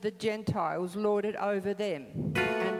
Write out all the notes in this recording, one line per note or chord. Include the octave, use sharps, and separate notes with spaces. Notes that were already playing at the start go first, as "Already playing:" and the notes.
A3 A#3 F4 F#4 B4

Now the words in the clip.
the Gentiles lord it over them, and